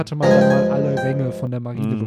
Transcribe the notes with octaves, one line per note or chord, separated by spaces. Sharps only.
G2 F3 G#3 A#5
G#5
G5
G#5
G5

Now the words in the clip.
hatte man dann mal alle Ränge von der Marine Mhm.